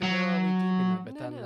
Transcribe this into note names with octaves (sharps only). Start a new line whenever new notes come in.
F#3